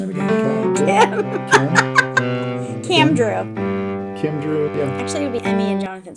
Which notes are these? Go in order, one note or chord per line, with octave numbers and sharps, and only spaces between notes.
D3
G3
A3
C3
F#3
B2 G3
C3
C3
B2
A2
A2
G2 G3
G2
G3